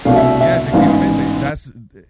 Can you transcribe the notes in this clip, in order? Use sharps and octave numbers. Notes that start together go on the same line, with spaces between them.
C2 B2 A3 D4 F5
E5
E5
A1 G#2 G#3 B3 D4 F5